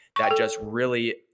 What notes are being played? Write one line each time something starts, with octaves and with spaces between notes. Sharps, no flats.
C#6
G5
A4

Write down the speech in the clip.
that just really